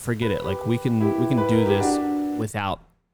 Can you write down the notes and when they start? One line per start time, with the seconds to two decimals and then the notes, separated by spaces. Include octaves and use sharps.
0.22 B4
0.44 G4 B4
1.00 E4 G4
1.38 B4
1.52 A#4
1.66 G4
1.79 D4 F#4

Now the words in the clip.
Forget it. Like we can we can do this without